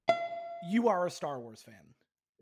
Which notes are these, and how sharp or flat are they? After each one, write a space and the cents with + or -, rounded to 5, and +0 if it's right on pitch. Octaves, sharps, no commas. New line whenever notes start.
F5 -40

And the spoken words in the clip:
you are a Star Wars fan.